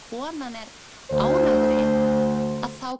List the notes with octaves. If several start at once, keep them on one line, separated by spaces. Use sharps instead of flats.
D2 C5